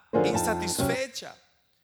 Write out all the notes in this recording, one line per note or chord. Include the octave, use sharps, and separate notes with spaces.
F#2 D3 F3 G#4 A#4 C5
F2 D#4 A5
C3 F#3 C#4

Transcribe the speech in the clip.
insatisfecha,